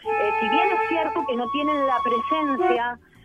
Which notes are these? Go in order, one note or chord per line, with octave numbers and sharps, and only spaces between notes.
A4 G#5 A5
C#6
F4 F#4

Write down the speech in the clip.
Eh, si bien es cierto que no tienen la presencia